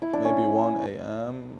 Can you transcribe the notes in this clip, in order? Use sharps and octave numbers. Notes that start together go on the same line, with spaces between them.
E4
D4
C#4